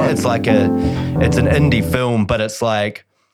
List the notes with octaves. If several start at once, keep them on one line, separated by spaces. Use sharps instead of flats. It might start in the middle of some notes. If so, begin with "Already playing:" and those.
Already playing: G2 F3 A3 C4
G2
F3 A3 C4
F1
E2 D3
F1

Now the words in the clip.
Right. It's like a, it's an indie film, but it's like